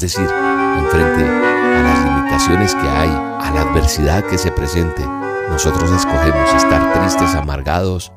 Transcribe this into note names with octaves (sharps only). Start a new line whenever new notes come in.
G4 B4
F#5
C#4
F#5
G4 G5
G5
G4
A#4
B3 B4
B4
D4
A#4
F#4 B4
D5
B3
F#5
C#4 G5
C#4 G5
C#4 A#5
G5
F#4
F#5
C#4 G5
F#5
A#3
C#4
C#4
D4 A#4
C#5
A#3
G4
B4
D4
A#4
F#4
F#4
F#4
C#4
G4 B4
B4
G4
A#4
C#4 A#4
B4
C#4
D5
E4 E5
D5
E4
C#5
C#4
E4
C#4 B4
D5
C#4 E5
G5